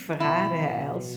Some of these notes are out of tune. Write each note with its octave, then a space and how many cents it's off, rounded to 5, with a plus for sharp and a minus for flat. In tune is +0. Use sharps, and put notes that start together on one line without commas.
E4 +10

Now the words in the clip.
verraden, hè, Els.